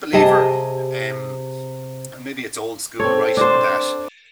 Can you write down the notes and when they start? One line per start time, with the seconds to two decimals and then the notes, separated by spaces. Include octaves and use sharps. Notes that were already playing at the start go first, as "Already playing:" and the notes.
0.13 C3 G4 G#4 D#5 A5
3.00 C4 A4 C#5
3.37 D4 C5